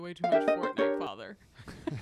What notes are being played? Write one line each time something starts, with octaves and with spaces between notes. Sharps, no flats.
F5
D4 G4 A#4 E5
D#5
C5
D4 G4 A#4 C#5